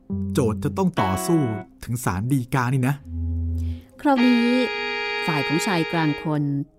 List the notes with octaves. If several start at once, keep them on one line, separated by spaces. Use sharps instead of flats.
F#2 G3
F#3 E4 F#4
E2
G#4 A#4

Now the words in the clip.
โจทย์จะต้องต่อสู้ถึงศาลดีกานี่นะคราวนี้ฝ่ายของชายกลางคน